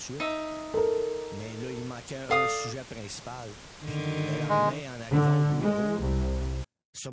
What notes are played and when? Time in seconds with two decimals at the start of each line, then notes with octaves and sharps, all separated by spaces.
0.20 D#4 E5
0.74 A4 A#4
2.30 A4 D5 F5 D#6
3.84 D3 D#3
4.49 G#3
5.13 D3
5.61 G#3
6.02 C2